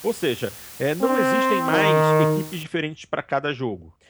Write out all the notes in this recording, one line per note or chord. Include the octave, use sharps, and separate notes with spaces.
C4
D#3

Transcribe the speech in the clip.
Ou seja, é, não existem mais equipes diferentes para cada jogo.